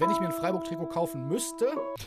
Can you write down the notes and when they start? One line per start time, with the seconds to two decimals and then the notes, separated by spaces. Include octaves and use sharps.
0.02 E4
1.76 C#5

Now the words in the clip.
Wenn ich mir ein Freiburg-Trikot kaufen müsste,